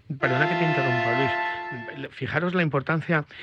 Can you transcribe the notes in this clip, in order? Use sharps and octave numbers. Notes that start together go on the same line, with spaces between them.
F4 E5 A5